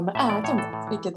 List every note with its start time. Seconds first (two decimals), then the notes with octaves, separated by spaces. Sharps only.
0.15 A2 E5
0.29 E3 D5
0.44 A2 C#5
0.58 E3 A4
0.73 A2
0.87 E3